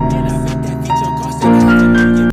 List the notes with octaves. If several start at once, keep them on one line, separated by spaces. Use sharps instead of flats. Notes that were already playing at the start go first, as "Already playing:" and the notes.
Already playing: D2 C3 D#3 A#5
A#5
A#2 F3 A#3 D4 A#5
F6
G6